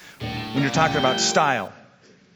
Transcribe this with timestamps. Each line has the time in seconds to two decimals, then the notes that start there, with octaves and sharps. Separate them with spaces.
0.20 D#1 A2 D4
0.37 E7
0.57 A#4 D5
0.74 D#1 C#3 G5 D#7
0.96 F3 G3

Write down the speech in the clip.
when you're talking about style.